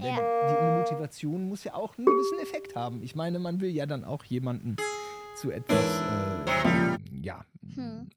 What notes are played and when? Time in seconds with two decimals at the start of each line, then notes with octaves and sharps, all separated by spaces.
0.17 A#3
2.07 G4
4.78 G#4
5.69 E2 G#2 D4 E4 A#4 B4 C#5 D7
6.47 C3 F#3 C5 C#7
6.64 C#2 A#2 F3 G3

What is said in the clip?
Ja. Denn die eine Motivation muss ja auch einen gewissen Effekt haben. Ich meine, man will ja dann auch jemanden zu etwas äh, ja, Hm.